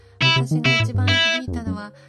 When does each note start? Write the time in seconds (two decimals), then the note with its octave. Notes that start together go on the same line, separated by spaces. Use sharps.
0.22 C3 E4
0.36 C3
0.51 D#3
0.65 C3 E4
0.80 A2
0.94 G2
1.08 E4
1.48 F#2
1.52 E2
1.66 F#2